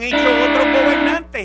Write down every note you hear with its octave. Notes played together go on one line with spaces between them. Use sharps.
D4 E4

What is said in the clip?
hecho otros gobernantes